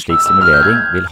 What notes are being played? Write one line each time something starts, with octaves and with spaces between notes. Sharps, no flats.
E6
E6
F6
G6
G#6